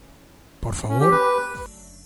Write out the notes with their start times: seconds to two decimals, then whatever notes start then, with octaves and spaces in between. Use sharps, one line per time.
0.89 C#4
1.00 G4
1.12 B4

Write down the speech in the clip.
Por favor,